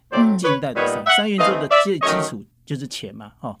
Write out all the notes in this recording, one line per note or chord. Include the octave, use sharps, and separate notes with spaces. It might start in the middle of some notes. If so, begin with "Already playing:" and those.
A2 F#3 A3 C4 C5 D5
B4 C#5
A#2 G3 B3 D#4 B4 C#5
E5 F#5
E3 A3 C4 D#4 D#5 F5
D5 E5
D#3 F#3 A3 C#4 C#5 D#5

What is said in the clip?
到近代都是商业，嗯、商业运作的基基础就是钱嘛，哈。